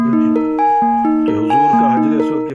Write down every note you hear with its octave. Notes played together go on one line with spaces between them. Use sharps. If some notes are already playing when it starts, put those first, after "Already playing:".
Already playing: A#3
D#4
A#4
G#5
A#3
D#4
A#4
G#5
A#3
D#4
A#4